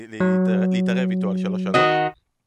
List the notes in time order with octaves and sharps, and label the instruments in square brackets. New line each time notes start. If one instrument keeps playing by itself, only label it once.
[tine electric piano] F#3
[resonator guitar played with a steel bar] D#3 F#4 D#5